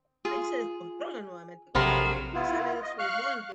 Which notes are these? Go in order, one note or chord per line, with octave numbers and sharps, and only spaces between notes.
F4 G#4
A#1 C3 F3 F#3 A4 A#4 B5 C6
B3 E4 F4
D#5
F5 C#6 F6 F#6